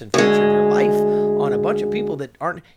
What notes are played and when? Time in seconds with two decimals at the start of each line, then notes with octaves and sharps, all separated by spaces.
0.14 D2 G#3